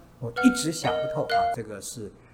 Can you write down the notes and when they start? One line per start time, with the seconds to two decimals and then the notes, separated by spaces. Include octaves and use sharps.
0.36 B4 F#5 F6
0.84 A#4 D#5 F#5
1.30 A#4 F5 F#6